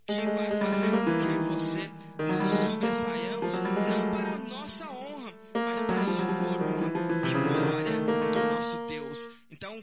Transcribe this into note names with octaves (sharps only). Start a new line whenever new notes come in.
G#3
A3
G#3
G#3
G3
G3
A3
A#3
E3
D#3
D#3
F#3
G3
G#3
A3
A#3
F3
F#3
G3
G#3
A3
A#3
A3
F#3
G3
F3
F#3
F3
F3
D#3
E3
F3
E3
C3
C#3
D3
D#3
D#3
A3
A#3
A3
A#3